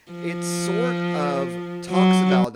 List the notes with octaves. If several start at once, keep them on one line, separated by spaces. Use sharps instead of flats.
F3
F#3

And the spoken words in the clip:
It sort of talks about,